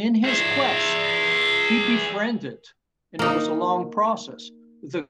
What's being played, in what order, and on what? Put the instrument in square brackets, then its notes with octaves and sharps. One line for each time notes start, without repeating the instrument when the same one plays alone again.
[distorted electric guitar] G#4 E5
[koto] A#3 D#4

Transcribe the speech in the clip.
in his quest, he befriended, and it was a long process, the